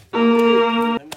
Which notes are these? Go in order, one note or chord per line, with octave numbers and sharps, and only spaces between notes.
A#3 A#4